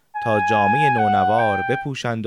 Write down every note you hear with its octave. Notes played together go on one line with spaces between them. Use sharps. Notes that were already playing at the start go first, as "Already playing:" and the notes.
G#5
F#5
G5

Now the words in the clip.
تا جامعه نونوار بپوشند